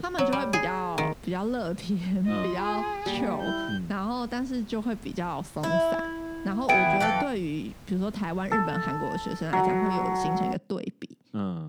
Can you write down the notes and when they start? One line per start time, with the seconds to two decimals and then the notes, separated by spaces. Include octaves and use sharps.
0.18 F#3
0.33 G3
0.53 G#4
0.98 D#3
2.26 F4 D#5
2.59 G#4
3.06 G3 A#3
3.41 E4 G6
5.63 E4
6.69 B3 E4 G#4 G5 D7
7.00 E3 F3 A4
8.51 A4
9.53 F#3